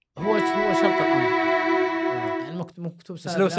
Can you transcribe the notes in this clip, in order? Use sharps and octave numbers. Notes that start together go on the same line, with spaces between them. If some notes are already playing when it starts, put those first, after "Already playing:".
E4 F#4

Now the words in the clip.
هو هو شرط الأمر فقط آه. يعني مكتوب مكتوب بس سند لو س...